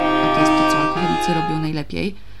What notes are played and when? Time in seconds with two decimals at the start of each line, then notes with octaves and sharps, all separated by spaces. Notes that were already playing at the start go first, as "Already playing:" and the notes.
Already playing: C3 F3 D#4 G4
0.37 D#4 G4
0.96 F4 G#4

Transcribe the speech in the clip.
a to jest to, co alkoholicy robią najlepiej,